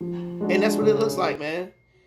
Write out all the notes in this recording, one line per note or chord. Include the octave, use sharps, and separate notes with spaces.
F3
G#3 D4 F#4
C#3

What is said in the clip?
And that's what it looks like, man.